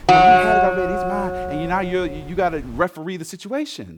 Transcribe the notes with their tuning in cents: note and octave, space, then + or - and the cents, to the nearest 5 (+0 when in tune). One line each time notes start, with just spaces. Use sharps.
F#3 -25 F#4 -20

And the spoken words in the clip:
No, you had it already. It's mine. And you now you're, you you got to referee the situation.